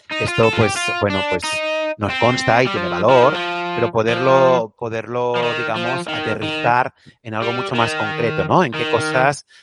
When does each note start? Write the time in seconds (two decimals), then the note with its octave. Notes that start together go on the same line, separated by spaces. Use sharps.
0.11 D#4
0.28 F4
0.44 A4
0.53 F4
0.61 G4
0.77 F4
1.10 D4
1.44 D#4
2.10 C4
2.67 G3
2.77 F3
3.10 F3
3.23 D#3
3.35 F3
4.09 F3
5.36 F3
5.43 D#3
5.76 F3
6.08 D#3
6.43 D#3
7.42 G3
7.75 D#3
8.75 D#3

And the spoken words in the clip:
Esto, pues, bueno, pues nos consta y tiene valor, pero poderlo, poderlo, digamos, aterrizar en algo mucho más concreto, ¿no? En qué cosas,